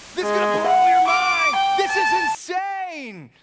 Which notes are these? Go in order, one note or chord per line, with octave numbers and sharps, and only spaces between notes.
G#3
F#5
D6
G5
A5